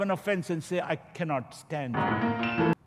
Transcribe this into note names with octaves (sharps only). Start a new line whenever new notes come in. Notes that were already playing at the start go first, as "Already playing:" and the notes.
G#1 G#2
A2
A#3
A#2 E7
E3 F3 A3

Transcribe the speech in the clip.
an offense and say, I cannot stand you.